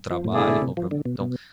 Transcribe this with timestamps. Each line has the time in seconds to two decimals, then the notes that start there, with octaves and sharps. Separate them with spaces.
0.11 F3
0.24 A2
0.33 B2 D3 A3 E4 G#4 D5
0.47 B2
0.62 C3
0.77 F3
0.91 D3
1.05 B2
1.20 B2